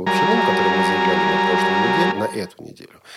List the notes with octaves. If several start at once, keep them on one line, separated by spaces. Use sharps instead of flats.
F#3 G3 A#4 G#5 A#5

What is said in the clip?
Лапшиным, которое мы заявляли на прошлой неделе, на эту неделю.